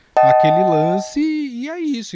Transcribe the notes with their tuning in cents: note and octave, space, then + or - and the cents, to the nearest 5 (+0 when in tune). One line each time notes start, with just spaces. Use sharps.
D#5 +0 F#5 +40 A5 -20